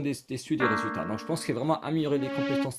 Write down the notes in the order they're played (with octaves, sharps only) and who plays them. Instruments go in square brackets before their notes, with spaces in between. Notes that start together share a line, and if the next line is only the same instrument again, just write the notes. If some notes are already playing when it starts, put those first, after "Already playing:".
[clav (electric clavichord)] A3 A#3 D4
[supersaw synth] C#4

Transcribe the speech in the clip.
déçu des résultats. Donc je pense qu'il vraiment améliorer les compétences